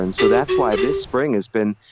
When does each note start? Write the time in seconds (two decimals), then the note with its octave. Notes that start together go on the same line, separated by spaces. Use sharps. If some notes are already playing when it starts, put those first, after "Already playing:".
0.19 G4
0.48 F#4
0.71 A4
0.77 G4